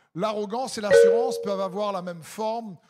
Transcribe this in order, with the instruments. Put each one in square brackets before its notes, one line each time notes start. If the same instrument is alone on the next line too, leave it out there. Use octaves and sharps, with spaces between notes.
[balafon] A#4 C#5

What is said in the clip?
l'arrogance et l'assurance peuvent avoir la même forme